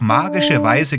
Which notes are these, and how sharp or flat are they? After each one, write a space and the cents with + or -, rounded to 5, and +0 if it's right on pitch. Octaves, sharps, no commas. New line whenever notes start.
D4 +10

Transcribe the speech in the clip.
magische Weise